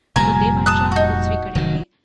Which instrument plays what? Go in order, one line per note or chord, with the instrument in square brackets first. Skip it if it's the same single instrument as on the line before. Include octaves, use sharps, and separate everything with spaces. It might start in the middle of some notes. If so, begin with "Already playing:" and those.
[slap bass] F1 A#2 G3 [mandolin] G#5 A#5
[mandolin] A5 D#6 F#6
D#4 F#4
[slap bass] F1 D#3 F#3